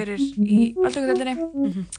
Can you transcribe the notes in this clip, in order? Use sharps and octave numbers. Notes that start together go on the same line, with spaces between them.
C#4
G#3
G#3
A#3
F#4
F#4
E4
C#4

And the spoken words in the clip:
fyrir í aldröggudeldinni Mhm.